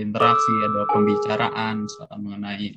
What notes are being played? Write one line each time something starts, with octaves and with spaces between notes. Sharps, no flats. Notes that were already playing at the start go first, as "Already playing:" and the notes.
A4 C#5 C6 D6 E6
G#4 A#4 G#5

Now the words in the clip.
interaksi, ada pembicaraan mengenai